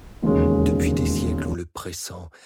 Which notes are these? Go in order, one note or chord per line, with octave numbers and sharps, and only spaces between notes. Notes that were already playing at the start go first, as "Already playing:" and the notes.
E1 D#2 C#3 G#3 C#4